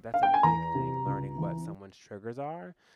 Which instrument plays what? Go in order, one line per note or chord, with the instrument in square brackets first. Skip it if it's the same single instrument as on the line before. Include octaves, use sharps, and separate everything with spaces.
[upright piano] F5
G5
G#5
E2 A#5
C3
C#2
E3